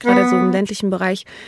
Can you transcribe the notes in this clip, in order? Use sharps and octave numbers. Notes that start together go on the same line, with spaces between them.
B3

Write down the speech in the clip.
gerade so im ländlichen Bereich,